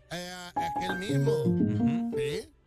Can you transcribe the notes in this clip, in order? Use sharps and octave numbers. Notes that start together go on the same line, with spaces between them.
G#5
G#5
G6
C#3
A#4
F3
G#2
A#3
A4